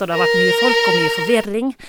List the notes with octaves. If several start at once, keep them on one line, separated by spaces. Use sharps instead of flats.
A#4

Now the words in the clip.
og det har vært mye folk og mye forvirring.